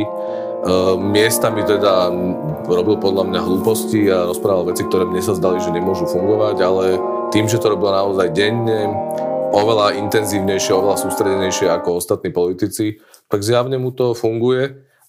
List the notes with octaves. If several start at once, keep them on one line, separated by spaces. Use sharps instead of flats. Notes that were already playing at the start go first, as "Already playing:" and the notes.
Already playing: F3 G#3 E4
A#2
A#2
G#3 D4
D4
F3
D#4
A#2 E4
A#2
A2
F#3
A2 F4
F#3
A2
F#3
A2 F4
F#3
G#3
F3
A#2 F#4
A#2
G#3 F4
F3
A#2
A#2
G3
D#3
C3
C3
G3 C#4
D#3
C3 C4
C#4
C#4
C3 D4
D#4
G#3 D4